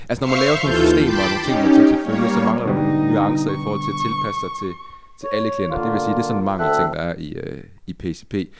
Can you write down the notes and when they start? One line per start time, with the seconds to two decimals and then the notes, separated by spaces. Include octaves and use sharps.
0.19 C5 E5 F5 C#6 F6 C7
0.58 D#2 E3 F4 A4 G6
1.02 G5 A5 B5 C6 D6 G6
1.40 C#4 D#4 G4
2.01 G3 A#3 C#5
2.65 B2 D3 G3 D#4
3.53 C#6
5.24 C#5
5.71 D3 A#3 F4
6.59 D2 D3 C4 A4 E5 F#6